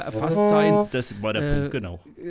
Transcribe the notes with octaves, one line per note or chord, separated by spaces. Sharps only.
A2
D#3
E3
G#3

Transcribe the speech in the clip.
erfasst sein. Das war der äh, Punkt, genau.